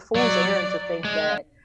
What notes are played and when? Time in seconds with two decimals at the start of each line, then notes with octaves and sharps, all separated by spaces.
0.15 F#3 D5
1.05 G#3